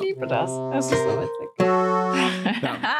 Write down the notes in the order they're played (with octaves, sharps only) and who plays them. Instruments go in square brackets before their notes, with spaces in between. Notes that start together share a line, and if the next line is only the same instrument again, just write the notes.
[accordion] C3
[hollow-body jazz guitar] A#4 C5
[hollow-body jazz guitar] F#3 [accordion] F#4 A4